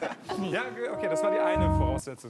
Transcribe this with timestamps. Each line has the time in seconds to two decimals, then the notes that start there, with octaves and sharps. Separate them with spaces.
0.31 F#4
0.90 D#4
1.55 C#2 F#2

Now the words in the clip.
ja, okay, das war die eine Voraussetzung.